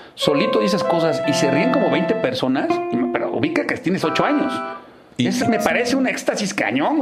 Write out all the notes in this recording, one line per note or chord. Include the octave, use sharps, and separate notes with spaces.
C5 C#5
B3 E5
F3 A5
F4
E4 G4 D6 E6 F#6
E4
F5
D#5
A#3
G3